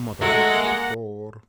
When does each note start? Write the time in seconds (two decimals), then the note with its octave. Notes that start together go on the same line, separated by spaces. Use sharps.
0.21 G#3 A3 F#4 A4 F#5 A#5
0.54 A#3